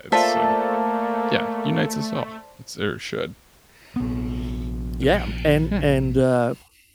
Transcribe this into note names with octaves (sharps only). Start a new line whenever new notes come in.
A3 A#3 F4 A4 C5 D5 E5 A5
A#1 B3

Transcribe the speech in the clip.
It's uh, yeah, unites us all. It's or it should. Yeah. And Yeah. and uh